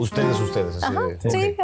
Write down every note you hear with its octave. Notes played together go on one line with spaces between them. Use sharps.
G#3
F3
G4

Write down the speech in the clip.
Ustedes, ustedes, así de, Sí, ok.